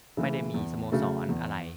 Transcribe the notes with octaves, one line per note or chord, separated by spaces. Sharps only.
C#3 E3 A3
E2
C#3 F#3 A3
E2